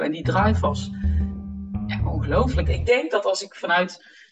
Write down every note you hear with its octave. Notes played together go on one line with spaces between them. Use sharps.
B2
F2
G3
D#2
G3
G#2
D1
D2
D#2
E1